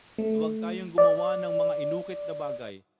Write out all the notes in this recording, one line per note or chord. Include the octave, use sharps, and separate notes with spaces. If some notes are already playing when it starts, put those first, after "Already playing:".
A3
D5